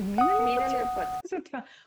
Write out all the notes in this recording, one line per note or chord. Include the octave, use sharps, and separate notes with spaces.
F#5 D#6